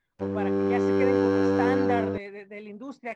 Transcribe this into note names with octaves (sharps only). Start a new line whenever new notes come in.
G2